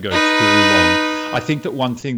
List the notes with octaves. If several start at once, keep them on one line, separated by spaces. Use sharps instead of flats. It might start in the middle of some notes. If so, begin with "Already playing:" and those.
D#4 B4